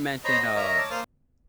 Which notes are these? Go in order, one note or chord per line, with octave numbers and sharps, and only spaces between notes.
C5 C#5 D#5 A#5 B5
D#5
A#4 C#5 D#5 E5 A#5
C#5 D5 A5
A#3 C5 F5 D#6 F6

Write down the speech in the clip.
mentioned um,